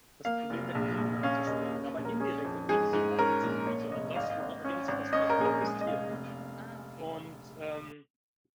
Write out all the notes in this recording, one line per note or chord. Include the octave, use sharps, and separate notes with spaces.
A#3 F5
F1
A#1
A#1
C#4 F5
D#2 D#5
C#4
A#1
A#4
C#4 G#4
F2
G#2 G#4
G#2
C#4 A#4
A#1
A#3 C#5
F1 D#5
G#1 F5
D#5
F5
G#1
C#4
G#1
C#4 D#5
A#4
A#1 G#4
A#4
G#3 G#4
D#5
F1 F5
F1